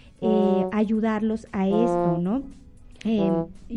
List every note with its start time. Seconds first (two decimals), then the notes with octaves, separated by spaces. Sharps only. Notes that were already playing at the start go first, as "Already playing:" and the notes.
0.23 F#3
1.71 F3
3.18 E3